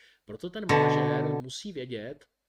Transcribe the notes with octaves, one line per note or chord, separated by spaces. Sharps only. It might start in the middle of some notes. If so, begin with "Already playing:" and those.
B2 D3